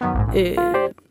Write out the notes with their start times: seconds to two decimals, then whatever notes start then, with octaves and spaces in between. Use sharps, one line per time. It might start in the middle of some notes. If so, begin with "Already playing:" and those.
0.01 F#2 D#3 B3
0.14 A#1 G#2
0.28 A1
0.57 F4
0.74 G4 C5 D5